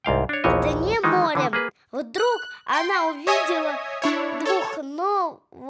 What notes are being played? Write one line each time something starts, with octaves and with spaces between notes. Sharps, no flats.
C2 G#2 F5 G5
D4 C#5
A#1 D#2 D#3 E3 C#5 D#5
D#3 E3 G#3 D#4
D3 E3
A#3 G#4 B4
F#6
G5 C6
C#5 D#5 E5 G#5 D#6
D4 E4 C#5
A4 C#5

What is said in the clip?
дне моря. Вдруг она увидела